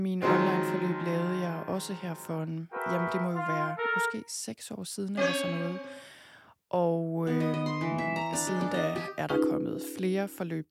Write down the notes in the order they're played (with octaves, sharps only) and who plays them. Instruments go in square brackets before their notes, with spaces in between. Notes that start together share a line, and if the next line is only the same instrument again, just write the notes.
[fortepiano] D#3 F3 F#3 G#3 C4
[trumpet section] F#4 G#4 A#4 B4 E5 G5
F4
A4 A#4
[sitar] C4 C#5
[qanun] B3
D#5
D#5
C6
E3
E5
A#5
D4
G#3
D4
D#5
G4
[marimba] C#4 D#4 F4 G#4 B4